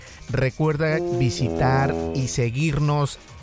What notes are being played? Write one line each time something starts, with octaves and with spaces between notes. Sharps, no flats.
F3
E2